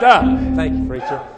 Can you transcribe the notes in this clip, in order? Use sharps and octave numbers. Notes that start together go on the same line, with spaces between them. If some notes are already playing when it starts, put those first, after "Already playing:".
D1 A1 C4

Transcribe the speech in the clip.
Duh. Thank you, preacher.